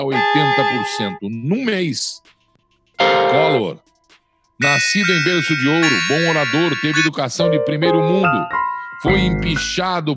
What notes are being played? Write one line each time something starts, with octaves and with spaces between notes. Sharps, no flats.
G#4 A5
G4 A4 A#4 C5 F5
F#6 A#6 B6 C#7 D#7 E7
F6 G6 C#7
C#6 G#6 A6 B6 D7 F7
C#6 F#6 G#6 A6 C#7 D#7
A#4 C5 D5
G#4 C5
F5 A5 D#6 F6 E7
B5 C6 F6 A#6
G#1 B6 C7
F#6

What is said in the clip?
80%. Num mês. Collor, nascido em berço de ouro, bom orador, teve educação de primeiro mundo, foi empichado